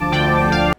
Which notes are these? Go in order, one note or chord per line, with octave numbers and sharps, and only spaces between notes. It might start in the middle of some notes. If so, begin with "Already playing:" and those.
Already playing: D2 F3 A5 D6
D3 D5 G5
F5